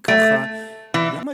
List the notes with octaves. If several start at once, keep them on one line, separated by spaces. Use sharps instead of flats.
A3
E3